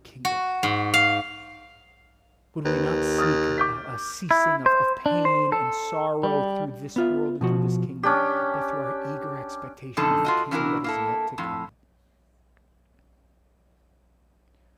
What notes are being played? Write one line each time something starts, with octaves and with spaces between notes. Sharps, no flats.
F#4
G#2
F5
D#2 B4
D#6 F6 A6
D6 G6 B6
E4
C5
D4
C5
A4
G3
B3 F4 E5
B2 F3 F#4
C#4 D4 G4
F#2 B2 D3 F3 D#4 A4
F4 F#4 D#5
C#3 E3 D4 E4 F#4 A#4
A#3 E4 A4
F2 A2